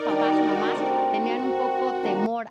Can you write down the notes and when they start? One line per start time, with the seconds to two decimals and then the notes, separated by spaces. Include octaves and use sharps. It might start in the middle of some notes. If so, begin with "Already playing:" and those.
Already playing: D#4 A#4 D5
0.09 D#3 G3 D4 F#4
0.74 A3 C4 G4 A#4
1.06 F#4
1.39 A3 C4 F#4 G4 A#4
1.71 F#4
2.03 D#3 F#3 A#3 D4